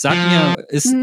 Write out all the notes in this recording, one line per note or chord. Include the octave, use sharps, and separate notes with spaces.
F3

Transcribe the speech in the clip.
Sag mir, ist, hm.